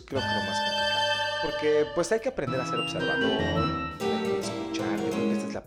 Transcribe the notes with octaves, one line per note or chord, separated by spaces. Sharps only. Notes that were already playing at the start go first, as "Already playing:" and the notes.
G#2 D5 D#5 A5 F#6 G6
C#3 E3 E6
F7
C4 A#4 B4 G6
A3 C#4 G4 F#7
F2 E3 D4 A#6
D#2 C4 E6
F#3 A3 D#4 G4 A#4 B4
G3
A#3 E4 C5
C3 E3 G#3 B4 C5
F#3 A#4
G#3 C#4